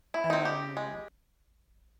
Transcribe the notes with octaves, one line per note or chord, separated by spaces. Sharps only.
E4
C4 D#4
G4
G#3